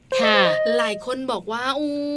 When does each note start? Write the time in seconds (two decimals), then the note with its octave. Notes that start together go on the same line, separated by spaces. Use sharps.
0.12 C5
0.23 D#5
0.34 C5
0.45 D#5